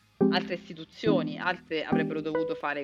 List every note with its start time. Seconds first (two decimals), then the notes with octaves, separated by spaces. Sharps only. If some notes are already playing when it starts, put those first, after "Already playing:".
0.20 F3 G#3 C4 G4
1.06 E3 G#3 B3 D4
1.92 E3 G#3 B3 D4 G4
2.35 B4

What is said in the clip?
altre istituzioni, altre avrebbero dovuto fare